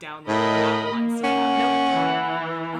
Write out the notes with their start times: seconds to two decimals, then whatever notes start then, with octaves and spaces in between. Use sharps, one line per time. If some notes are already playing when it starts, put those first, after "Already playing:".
0.28 A2 A#4 D#5 B5
0.92 A#3
1.24 C#4 F#5
1.93 E3